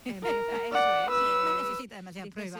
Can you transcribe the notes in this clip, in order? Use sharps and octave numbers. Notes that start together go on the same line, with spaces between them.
A#4
D5 F#5
B4 E6